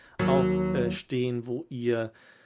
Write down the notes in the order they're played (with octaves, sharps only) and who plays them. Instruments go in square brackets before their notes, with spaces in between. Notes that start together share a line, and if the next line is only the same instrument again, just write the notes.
[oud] D#2 F#3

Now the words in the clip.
auch äh, stehen, wo ihr